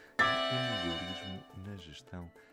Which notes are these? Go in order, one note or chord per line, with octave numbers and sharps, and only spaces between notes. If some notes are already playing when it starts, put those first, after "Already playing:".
C4 D5 E5 F#5 D6 G#6 A6